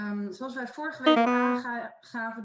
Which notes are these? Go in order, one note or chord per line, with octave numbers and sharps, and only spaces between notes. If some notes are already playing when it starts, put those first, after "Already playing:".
D#4
A#3
B3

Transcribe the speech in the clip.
um, zoals wij vorige week al aangaven,